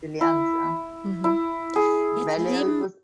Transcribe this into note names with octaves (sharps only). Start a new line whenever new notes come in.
E4
E4
G#4